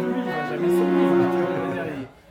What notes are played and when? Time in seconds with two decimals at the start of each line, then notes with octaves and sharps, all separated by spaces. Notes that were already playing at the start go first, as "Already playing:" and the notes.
Already playing: F#3 B3
0.27 F#4
0.59 F#3 C#4 F4